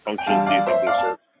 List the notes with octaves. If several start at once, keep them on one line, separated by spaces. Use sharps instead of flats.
G5
E2 D3 G3 F5 A5
D5 F5
C5 E5
D5 F5
A5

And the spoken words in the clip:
functions do you think they serve?